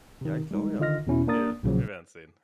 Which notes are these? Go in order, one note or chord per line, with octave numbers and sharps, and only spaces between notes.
C3 D#3
G3 G#3 D#4
D3 D#3 F4 D#5 F6 A#6
E2 B2 C#4 E4
A#3 D4 A#4 D#6 A6
B1 A#2 C#3 F3 F#3